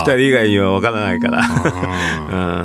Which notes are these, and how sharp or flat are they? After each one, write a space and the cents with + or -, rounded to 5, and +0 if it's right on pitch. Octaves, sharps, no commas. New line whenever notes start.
A#3 +0
A#3 +35